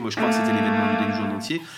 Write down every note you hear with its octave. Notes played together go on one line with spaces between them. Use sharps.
A3 A#3